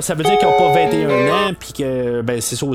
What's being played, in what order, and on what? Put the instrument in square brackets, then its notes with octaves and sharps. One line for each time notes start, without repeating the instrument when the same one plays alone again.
[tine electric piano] G#4 [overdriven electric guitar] F#5 [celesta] G7
[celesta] C#5 A5
[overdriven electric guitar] A#3
[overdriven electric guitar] G3 [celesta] B4 D5 C6
[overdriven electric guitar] D#4 D#5 [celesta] C6 D6 D#6